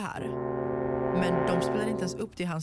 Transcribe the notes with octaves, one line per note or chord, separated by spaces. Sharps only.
D2 C3